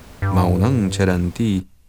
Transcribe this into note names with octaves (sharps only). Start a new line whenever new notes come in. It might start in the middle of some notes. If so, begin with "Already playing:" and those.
G2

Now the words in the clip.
maunang charanti